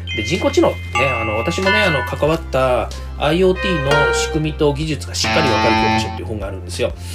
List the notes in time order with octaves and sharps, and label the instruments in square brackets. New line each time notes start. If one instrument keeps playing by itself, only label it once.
[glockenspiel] C7 D#7 G7
G#5 D6 C7 C#7 E7 F7
B5 F#6 A6 C7 E7 G7
[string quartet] C5 D#5
[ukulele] A#4 [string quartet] G5
[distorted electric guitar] A2